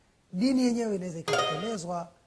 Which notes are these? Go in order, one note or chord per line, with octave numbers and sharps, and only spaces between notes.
G#4
F5
D#5